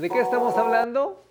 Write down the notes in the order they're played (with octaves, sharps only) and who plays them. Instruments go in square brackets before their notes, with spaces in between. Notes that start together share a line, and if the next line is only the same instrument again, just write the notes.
[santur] F#3 B4
A3
F#3